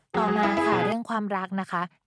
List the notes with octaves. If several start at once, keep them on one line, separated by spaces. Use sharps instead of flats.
F#3 G#4
F#3
E4
E4 G#4
B2